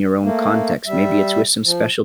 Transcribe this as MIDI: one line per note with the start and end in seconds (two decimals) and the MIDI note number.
0.23 0.72 57
0.23 0.72 58
0.87 1.41 55
0.87 1.41 76
1.65 1.86 53